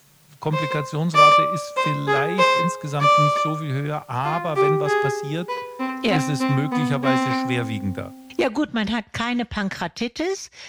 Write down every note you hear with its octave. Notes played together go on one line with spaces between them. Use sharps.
C5
D5
C5
G#4
C5
D5
F4
G4
G#4
B4
C4
C4
C4
B3
C4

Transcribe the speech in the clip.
Komplikationsrate ist vielleicht insgesamt nicht so viel höher, aber wenn was passiert, ja. ist es möglicherweise schwerwiegender. Ja gut, man hat keine Pankratitis.